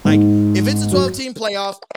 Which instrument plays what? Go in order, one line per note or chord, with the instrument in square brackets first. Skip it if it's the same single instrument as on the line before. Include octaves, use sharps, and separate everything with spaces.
[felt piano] G#2
F#2